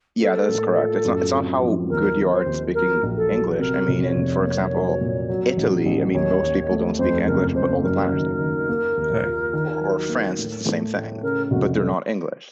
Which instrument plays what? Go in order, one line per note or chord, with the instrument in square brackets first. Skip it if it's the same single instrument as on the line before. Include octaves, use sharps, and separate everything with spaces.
[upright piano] A#3 [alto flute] A4
[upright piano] A2
F4
F#2
C4
F3
[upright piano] D#2 [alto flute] A#4
[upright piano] D#2
[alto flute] C5
[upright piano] D#2
[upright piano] F#3 [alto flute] A#4
[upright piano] A#1
[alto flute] A4
[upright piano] F#3
[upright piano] C3 [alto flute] A#4
[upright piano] F1
[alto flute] C#5
[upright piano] F1
A#3
F#3
A#2
F#3
A1
A1
[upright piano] D#2 [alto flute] C#5
[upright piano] D#2
A3
[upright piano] F2 [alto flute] C5
[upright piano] F#1 [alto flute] A#4
[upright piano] F#1 [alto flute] C5
[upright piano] F#2 [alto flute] A#4
[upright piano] D#3
D#3
A#3
D#2
F4
D#3
F#3
A#3
A2
A3
A2
[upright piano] C#3 [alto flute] A#4
[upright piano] F1 [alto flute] F#4
[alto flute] A4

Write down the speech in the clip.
Yeah, that is correct. It's not it's not how good you are at speaking English. I mean, in for example, Italy. I mean, most people don't speak English, but all the planners do. Right. Or, or France, it's the same thing but they're not English.